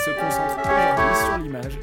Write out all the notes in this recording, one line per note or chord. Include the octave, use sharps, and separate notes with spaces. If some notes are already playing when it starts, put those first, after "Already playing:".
Already playing: D5
C#4 G4
C#4 G4 E5
C#5
D5
A3 E4 G4 C#5